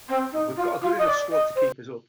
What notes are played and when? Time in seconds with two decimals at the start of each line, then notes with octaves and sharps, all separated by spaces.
0.09 C4
0.32 D#4
0.57 F4
0.82 F4
0.98 D#5
1.06 D5
1.31 D#5
1.56 C5